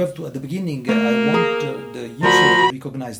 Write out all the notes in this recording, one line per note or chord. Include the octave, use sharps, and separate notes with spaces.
A3 A#3 A#4
G#4 A#5
D2 F3 F#4 A#4 F#5 A#5 B5